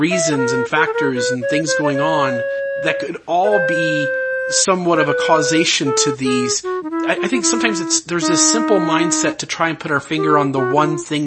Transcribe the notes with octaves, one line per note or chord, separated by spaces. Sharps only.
E5
A4
A#4
A#4
A4
A#4
B4
C#5
C5
D5
C#5
B4
C5
C5
B4
A4
G#4
F#4
D#4
E4
F4
F4
E4
D#4
G4
F#4
F#4
F4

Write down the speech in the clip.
reasons and factors and things going on that could all be somewhat of a causation to these. I, I think sometimes it's there's this simple mindset to try and put our finger on the one thing